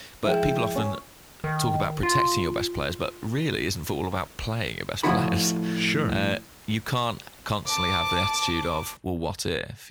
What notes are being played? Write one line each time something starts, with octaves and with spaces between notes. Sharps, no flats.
F3 G#3 E4 E5 G5
C#4
D#3
F4
A2 F3 F#3 E4 F#4 B5
A5 D6